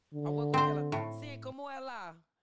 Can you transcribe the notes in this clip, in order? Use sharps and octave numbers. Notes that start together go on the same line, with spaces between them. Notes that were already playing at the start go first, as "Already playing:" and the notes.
D3
C4 C5
A2